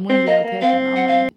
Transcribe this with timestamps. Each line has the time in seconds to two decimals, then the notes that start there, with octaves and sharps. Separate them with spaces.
0.10 C4
0.27 A#3 D#5
0.44 A#3
0.61 C4 F5
0.96 F#5
1.07 F5